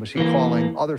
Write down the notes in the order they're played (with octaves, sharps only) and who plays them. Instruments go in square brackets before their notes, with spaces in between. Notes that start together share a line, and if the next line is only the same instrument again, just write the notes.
[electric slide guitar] E3 A#3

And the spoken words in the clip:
was he calling other